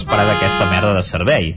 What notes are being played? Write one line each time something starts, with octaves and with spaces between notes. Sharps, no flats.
F4 G#4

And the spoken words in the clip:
esperar d'aquesta merda de servei.